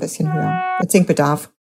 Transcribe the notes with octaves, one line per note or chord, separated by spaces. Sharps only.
F#4